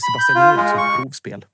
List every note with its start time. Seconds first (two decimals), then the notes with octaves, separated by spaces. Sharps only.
0.03 B5
0.19 G6
0.35 F4
0.56 G#3
0.78 C#6